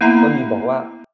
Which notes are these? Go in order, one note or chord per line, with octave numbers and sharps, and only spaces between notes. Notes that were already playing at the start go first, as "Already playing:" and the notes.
A#3 B3 E4 E5 A#5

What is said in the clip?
ก็มีบอกว่า